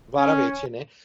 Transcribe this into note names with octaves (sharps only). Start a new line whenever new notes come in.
C#4